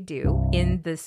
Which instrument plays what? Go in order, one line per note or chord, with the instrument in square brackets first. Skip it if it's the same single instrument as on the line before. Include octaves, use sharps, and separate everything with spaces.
[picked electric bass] C2 G2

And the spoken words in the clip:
do in this